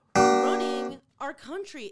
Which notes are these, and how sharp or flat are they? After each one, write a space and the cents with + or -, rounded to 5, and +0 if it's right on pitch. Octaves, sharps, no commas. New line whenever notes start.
A#3 +30 D4 -20 F#4 +45